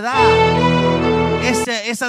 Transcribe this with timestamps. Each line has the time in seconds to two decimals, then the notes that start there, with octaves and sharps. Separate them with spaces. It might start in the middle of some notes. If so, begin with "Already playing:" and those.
0.14 E2 B2 A4
0.57 B4
0.99 A4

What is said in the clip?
da esa